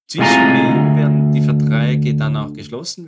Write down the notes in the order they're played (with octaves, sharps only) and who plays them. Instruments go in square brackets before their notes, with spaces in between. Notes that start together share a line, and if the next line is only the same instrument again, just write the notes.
[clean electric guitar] A2 C3 G#3 F4 G#5 A#5
D2